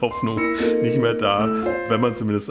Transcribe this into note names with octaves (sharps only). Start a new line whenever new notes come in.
C6
A#3 E4 B5 E6 A#6 C#7
A#3 C4 D#4 F4 A4
A2 A3 E6
F4 C5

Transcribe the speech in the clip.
Hoffnung nicht mehr da, wenn man zumindest